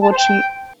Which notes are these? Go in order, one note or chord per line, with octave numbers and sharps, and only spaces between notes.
A5
C5
G5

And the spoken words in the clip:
rutschen,